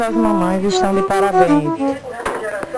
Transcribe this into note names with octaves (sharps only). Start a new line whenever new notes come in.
E4
F#4
G4
G4
F#4
D4
E4
C#4